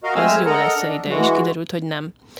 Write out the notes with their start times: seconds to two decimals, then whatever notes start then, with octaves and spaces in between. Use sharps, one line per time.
0.04 F#4 A#4 D#5 F5
0.15 G#3 A3 C4 G#5 E6 F6
0.46 A4 A#4 D#5 F#5 A#5
0.76 D4
1.10 E3 G#3 F#4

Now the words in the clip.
az jó lesz-e ide, uh-huh. és mhm. kiderült, hogy nem.